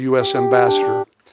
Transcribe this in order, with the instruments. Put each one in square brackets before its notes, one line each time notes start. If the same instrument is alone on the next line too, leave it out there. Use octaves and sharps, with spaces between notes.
[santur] G4
G4
G4
D4
D4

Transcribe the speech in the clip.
U.S. ambassador.